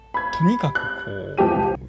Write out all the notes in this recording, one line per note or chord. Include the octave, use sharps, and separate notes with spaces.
B5 G#6
F#6
E2 F3 G4 D#7